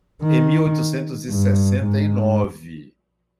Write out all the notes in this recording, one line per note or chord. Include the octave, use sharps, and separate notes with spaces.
D#3
G2
G#2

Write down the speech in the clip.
em 1869.